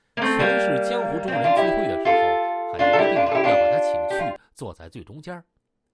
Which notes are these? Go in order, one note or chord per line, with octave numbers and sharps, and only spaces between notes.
A#3
A3 C4
G3 A#3
C4
A#3 D4
D4 F4
E4 G4
F4 A4
D4 F4
A4
E4 G4
D4 F4
D4 F4
A4
E4 G4
D4 F4
G4
F4